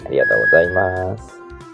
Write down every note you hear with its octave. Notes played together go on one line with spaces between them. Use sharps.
G#6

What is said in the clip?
ありがとうございます。